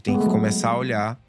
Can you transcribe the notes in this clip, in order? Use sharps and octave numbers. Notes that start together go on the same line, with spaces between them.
B3
G#3
A3
F#3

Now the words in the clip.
tem que começar a olhar